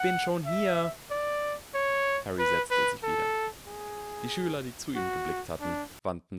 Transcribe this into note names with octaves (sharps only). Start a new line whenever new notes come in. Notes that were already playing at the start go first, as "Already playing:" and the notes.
Already playing: F#5
E5
D5
C#5
B4
B4
A4
G#4
F#4
D4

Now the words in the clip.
bin schon hier. Harry setzte sich wieder. Die Schüler, die zu ihm geblickt hatten, wandten